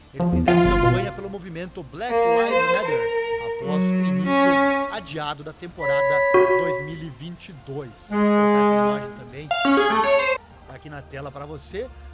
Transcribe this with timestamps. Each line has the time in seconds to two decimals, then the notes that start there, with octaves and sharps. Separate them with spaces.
0.20 F3
0.33 E2
0.48 F3 F4
0.65 G1
0.83 B2
2.09 A#3
2.51 C5
2.85 A#4
3.62 F#3
4.26 C#4
5.81 C#5 B5
6.34 F#4
8.10 G#3
9.51 F5
9.65 C#4
9.77 G#4
9.90 A3
10.04 C#5
10.19 C5